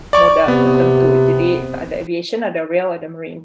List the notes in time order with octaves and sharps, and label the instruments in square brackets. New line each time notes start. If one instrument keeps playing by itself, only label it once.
[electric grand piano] D5 C#6
[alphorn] C3 [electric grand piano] B3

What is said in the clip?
moda tertentu. Jadi ada aviation ada rail ada marine.